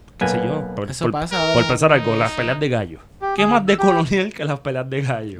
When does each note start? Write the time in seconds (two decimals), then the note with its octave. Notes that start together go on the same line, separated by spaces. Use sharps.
0.21 B1 A#3 B3 G#5
1.32 A#4
1.90 D#4
3.22 G4
3.38 G#4
3.68 E6
3.79 G4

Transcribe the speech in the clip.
Qué sé yo. Por, Eso por- pasa ahora por en pensar algo, las peleas de gallo. ¿Qué es más de colonial que las peleas de gallo?